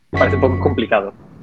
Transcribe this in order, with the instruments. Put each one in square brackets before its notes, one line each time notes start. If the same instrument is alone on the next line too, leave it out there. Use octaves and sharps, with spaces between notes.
[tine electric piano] G1 F#2 C#6 B6